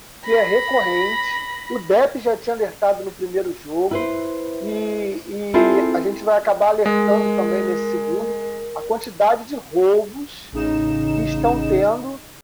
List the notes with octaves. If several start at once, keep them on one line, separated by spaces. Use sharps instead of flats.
B5 A#6
E4 B4 C5
C4 E4 F4 G#4 A4 C5
G#3 A#4
A1 C#3 D#4 E7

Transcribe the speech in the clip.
que é recorrente. O DEP já tinha alertado no primeiro jogo, e, e a gente vai acabar alertando também nesse segundo a quantidade de roubos que estão tendo